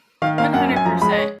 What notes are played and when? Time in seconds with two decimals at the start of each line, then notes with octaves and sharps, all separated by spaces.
0.22 D#3 F5
0.38 A#3 F5
0.53 F#2 F#5
0.69 F#2
0.76 G#5
0.85 F3 A#5
1.02 G#3 B5
1.12 D#5
1.17 C#5